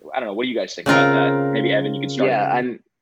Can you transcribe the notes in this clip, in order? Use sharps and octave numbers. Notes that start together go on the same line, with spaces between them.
C#3 C4 F4 A#4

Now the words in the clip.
I don't know. What do you guys think about that? Maybe Evan, you could start. Yeah, I'm.